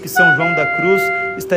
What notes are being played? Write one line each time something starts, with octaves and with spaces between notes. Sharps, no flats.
F#5
F5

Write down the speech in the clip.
que São João da Cruz está